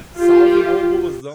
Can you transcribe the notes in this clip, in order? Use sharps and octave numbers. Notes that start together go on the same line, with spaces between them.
F4 G4